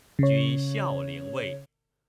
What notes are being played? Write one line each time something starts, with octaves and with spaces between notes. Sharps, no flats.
C#3 C#5